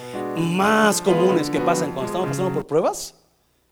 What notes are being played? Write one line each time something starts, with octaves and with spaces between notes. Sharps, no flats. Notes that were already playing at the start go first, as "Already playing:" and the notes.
Already playing: B2
G#3 D4 F#4
D3
G#3 D4
F3
G#3 B3 F4 B4
D3
F3 B3 F#4
F2
F3 G#3
C#3
F#3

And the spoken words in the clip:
más comunes que pasan cuando estamos pasando por pruebas.